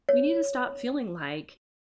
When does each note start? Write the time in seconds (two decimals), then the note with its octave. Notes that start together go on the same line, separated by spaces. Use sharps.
0.09 C#5